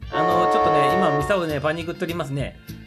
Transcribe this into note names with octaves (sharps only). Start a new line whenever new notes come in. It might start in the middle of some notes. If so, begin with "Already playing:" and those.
D#4 F4 F#4 A4 C#5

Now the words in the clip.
あの、ちょっとね、今、ミサをね、パニックっておりますね。